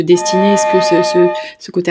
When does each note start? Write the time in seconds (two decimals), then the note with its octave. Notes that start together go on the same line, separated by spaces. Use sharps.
0.16 D#5 A5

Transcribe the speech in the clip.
destiner? Est-ce que ce, ce, ce, côté